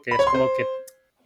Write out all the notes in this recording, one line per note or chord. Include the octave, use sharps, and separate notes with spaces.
B5
C#5
C6
C5